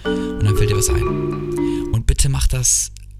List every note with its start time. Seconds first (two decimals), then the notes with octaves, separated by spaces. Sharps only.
0.05 F#3 B3 D4 A4
0.48 F#4
0.56 G#4
0.73 F#4
0.90 F4
1.02 F#4
1.07 D3 G#3 D4 F4
1.32 F4
1.57 D4